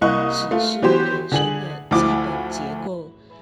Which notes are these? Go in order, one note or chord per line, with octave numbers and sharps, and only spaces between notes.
C2 A#3 E4 D#5 C#6 F#6
A3 F4
E3 F#3 B3 G4 C5
D3 G#4 F#7
D2 F3 E4 D6